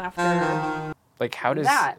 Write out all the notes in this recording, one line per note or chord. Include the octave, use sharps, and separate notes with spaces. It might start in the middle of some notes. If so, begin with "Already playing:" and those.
F3
D#3
D#3